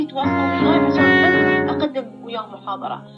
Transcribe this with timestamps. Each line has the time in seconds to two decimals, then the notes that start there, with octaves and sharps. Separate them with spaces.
0.23 F#2 F4
0.60 D3 G#3 C#4
0.97 F#2 F#4
1.34 D3 G#3 C#4